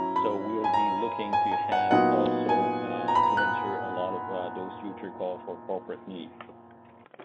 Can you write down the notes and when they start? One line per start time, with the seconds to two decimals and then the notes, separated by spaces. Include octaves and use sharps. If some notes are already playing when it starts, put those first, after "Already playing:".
Already playing: F#3 C#4 E4 A#5
0.16 B5
0.64 G#5
0.74 A#5
1.33 G#5
1.51 G#5
1.72 F#5
1.91 A#2 F#3 B3 D#4 F#5
2.49 G#5
3.08 A#5
3.15 B5
3.23 A#5
3.37 F#6